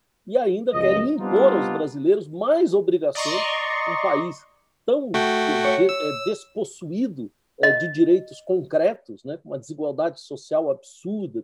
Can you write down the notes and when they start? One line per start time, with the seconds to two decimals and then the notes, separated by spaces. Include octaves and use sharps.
0.72 C#2 F#2 F3 D#5
1.18 G3 B3 C4 D4 D#4 F4
3.15 D5 D#5 A#5 C6 C#6
5.14 A3 F#4 G5
5.65 C#5
5.89 E6
7.63 D#5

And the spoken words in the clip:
e ainda querem impor aos brasileiros mais obrigações. Um país tão de, de, é, despossuído é, de direitos concretos, né, com uma desigualdade social absurda,